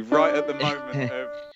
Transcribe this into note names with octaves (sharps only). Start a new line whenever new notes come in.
D4